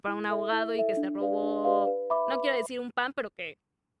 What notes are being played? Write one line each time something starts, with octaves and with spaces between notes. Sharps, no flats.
E4
A4 E5
E4
A4 E5
D4
G4 B4 D5 F5
D4
G4 B4 D5 F5
B4
E5 B5 D6
B4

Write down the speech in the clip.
para un abogado y que se robó, no quiero decir un pan, pero que